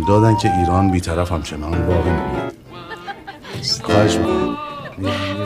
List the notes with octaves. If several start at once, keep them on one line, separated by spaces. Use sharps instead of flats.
A#5
G5
A#2 D3
F#3 B3 D#4 F#4
E3 F#3 G#3 B4
A4
A#2 C#3 G#4 E5
F2 A2
F#3
A#1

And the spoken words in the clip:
دادن که ایران بیطرف همچنان باقی نمونه. خواهش می‌کنم.